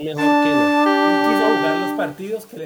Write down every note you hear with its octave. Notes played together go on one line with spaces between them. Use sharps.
D4 A5
G4